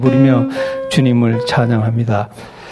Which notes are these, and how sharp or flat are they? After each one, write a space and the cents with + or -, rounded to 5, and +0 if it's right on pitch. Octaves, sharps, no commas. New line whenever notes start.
C4 +45
C5 +35
B4 -15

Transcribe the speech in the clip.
부르며 주님을 찬양합니다.